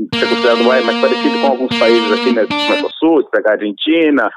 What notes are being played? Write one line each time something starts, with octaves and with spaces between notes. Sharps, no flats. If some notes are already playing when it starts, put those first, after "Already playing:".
A#3
A#3
D4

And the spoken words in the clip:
ser considerado mais parecido com alguns países aqui né, do Mercosul, se pegar a Argentina,